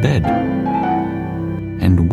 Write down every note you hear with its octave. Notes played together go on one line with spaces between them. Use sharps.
A2 E3 A3 C4 F5 G5
G#5
A5
F#5 G#5